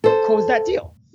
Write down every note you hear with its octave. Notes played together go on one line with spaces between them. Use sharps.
A4 C5